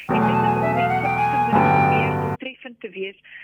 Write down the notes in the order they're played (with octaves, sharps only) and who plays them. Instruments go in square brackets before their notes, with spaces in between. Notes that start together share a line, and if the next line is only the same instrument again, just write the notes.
[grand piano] E2 B2 F#3 A3 [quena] G5
[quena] G#5
A5
G#5
E5
F5
F#5
G5
G#5
[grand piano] A1 G2 D3 F#3 B3 [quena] G5 G#5